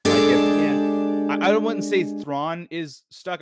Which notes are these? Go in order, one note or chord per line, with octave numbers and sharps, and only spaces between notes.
G#3 D4 G4 A4 D5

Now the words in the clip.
Like if Yeah. I, I wouldn't say Thrawn is stuck.